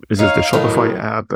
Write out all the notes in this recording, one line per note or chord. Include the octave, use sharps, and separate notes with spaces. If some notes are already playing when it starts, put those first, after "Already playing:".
D#4 C#5 F5
A2 D#3 F#3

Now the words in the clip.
Is this the Shopify app?